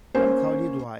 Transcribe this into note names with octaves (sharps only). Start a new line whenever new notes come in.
A#3 C#4 C5